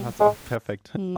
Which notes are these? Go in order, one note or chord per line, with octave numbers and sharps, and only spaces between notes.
G#3